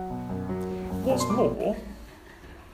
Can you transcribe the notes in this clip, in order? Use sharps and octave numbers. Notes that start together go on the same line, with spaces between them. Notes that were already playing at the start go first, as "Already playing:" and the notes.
Already playing: F#3 F#5
B2
F#2
F#3
F#3
F#2
B2 D5
C6
G3 D6
C6